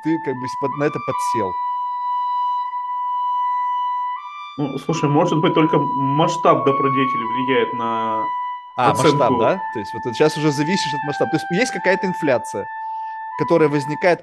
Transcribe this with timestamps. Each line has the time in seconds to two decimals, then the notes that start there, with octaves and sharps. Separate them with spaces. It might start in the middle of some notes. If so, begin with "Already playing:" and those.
Already playing: A5
0.36 B5
0.73 D6
1.11 B5
2.64 B5
4.16 D6
4.93 B5
6.45 C#6
7.22 B5
8.74 B5
9.50 A5
11.03 G5
11.79 A5
13.32 B5
13.70 A5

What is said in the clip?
ты как бы на это подсел. Ну, слушай, может быть, только масштаб добродетели влияет на а, оценку. масштаб, да? То есть вот сейчас уже зависишь от масштаба. То есть есть какая-то инфляция которая возникает